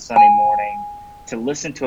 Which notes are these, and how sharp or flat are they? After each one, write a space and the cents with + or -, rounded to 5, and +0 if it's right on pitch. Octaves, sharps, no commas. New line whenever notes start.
G#5 -10